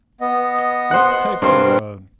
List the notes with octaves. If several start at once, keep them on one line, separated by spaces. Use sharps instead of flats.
B3 D#5
C5 F#5
G2 C4 A#4 C5